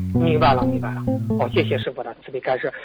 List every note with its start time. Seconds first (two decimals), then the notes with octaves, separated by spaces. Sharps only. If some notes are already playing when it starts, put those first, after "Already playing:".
Already playing: F#2
0.15 B2 B3
0.62 B2 C4
1.07 A2 C4
1.30 A3
1.53 A2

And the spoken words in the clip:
明白了，明白了。哦，谢谢师傅的慈悲开示。